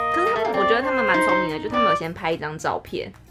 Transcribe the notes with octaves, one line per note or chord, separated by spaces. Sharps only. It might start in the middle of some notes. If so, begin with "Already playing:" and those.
Already playing: A#3 D#5
G3
A3
A#3
C4 D5
C5
D#4
D#4
C4 D5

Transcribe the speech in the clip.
可是他们，我觉得他们蛮聪明的，就他们有先拍一张照片。